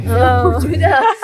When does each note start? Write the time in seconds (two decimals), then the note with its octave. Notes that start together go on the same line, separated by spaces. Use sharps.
0.05 F#2
0.23 E2
0.27 F#2
0.43 F#2
0.49 E2
0.68 G2
0.71 F#2